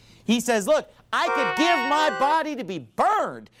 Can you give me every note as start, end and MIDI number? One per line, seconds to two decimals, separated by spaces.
1.26 2.02 66
1.26 1.50 70
1.26 1.50 72
1.26 1.50 86
1.57 1.88 82
1.57 1.88 85
1.98 2.31 67
1.98 2.31 72
1.98 2.31 90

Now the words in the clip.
He says, Look, I could give my body to be burned.